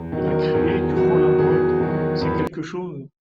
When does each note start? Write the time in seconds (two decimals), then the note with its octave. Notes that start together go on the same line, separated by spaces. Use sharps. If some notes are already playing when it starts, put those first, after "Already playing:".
Already playing: E2
0.12 D#3
0.17 F#3
0.27 A#4
0.54 E2 G#4
0.96 D#3 F#3 F#4
1.38 E2 G#4
1.79 D#3 F#3
2.21 E2 B4